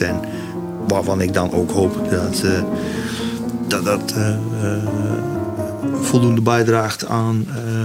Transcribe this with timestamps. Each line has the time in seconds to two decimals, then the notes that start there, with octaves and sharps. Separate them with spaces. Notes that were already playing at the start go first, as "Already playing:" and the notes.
Already playing: F2 D#3
0.08 A2 D#4
0.33 F3
0.55 F3
0.80 A2
1.04 C3
1.28 D#3
1.52 E2 A#3
1.68 A3
1.75 D#3
1.84 G#3
1.99 E2 G#3
2.11 F#3
2.23 C3 G3
2.35 F#3
2.47 D#3 G3
2.60 G#3
2.71 E2 G#3
2.83 A3
2.95 A#2 A3
3.19 F3 A#3
3.43 A#2 B3
3.67 F3
3.91 A2 C#4
4.15 A2 E4
4.39 E3
4.63 E3
4.86 G#2 D4
4.99 E4
5.10 E3 F4
5.22 F4
5.34 G#2 E4
5.47 E4
5.58 G#2 D#4
5.82 C#3 C#4
5.93 C4
6.04 E3 B3
6.15 C4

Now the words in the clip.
En waarvan ik dan ook hoop dat dat, dat voldoende bijdraagt aan